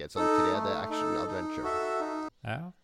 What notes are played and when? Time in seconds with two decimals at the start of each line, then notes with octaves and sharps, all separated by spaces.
0.16 D#4 A4
0.52 A3
0.90 D#4 A4
1.27 D#4
1.63 F#4 A4 E5
2.00 D#4